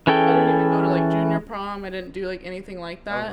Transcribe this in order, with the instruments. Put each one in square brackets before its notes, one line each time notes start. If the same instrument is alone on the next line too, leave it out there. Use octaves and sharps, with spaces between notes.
[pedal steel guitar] E3 C#4 G#4 A4 G5